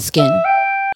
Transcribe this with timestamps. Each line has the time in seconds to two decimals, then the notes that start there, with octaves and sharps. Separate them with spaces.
0.18 E5
0.45 G5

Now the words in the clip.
skin?